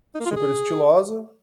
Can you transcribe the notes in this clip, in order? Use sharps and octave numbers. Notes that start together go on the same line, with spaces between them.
D#4
A#3
F4
G#3
G#4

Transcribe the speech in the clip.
super estilosa.